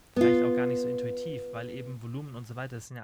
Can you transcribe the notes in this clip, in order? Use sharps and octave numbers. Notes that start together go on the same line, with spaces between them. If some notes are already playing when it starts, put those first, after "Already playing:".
B3 F4